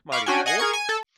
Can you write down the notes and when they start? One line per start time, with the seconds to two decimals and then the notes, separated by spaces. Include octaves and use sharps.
0.12 F5 B5 C#6 D6
0.26 C#4 D4 F#4 G5 G#5
0.46 D#5 F#5 G#5 G#6 C7 C#7
0.58 G#4 A#4 C#6 G#6
0.73 G#5
0.89 A4